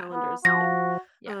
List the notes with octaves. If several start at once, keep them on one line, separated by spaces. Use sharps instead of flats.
B3
F3 F#4 A#6